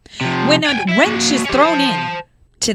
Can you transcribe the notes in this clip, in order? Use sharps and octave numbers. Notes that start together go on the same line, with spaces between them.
C3 F3
G5 G#5
E4 E5
A#3 F#4
C#4 G4
C5 A5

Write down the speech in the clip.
When a wrench is thrown in to